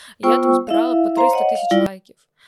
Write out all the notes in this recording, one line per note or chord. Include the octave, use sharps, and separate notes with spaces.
B3 F4 C5 G5 C#6 E6
E4 E5 F5
C5 F5 A#5 C6
C#5 D#5 F#5
F5
G3 E4 F4 D5